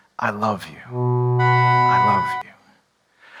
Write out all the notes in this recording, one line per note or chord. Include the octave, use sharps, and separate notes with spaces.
B2
F#5 B5